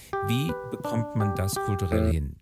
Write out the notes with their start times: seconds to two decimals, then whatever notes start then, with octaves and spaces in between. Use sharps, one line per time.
0.13 G4
0.49 B4
0.85 D4
1.20 G4
1.56 G4
1.92 A2